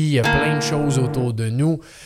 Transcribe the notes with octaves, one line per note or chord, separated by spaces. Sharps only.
A2 D3 A#3